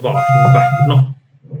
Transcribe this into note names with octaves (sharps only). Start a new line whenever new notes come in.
F5 D#6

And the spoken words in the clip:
var den verdt noe.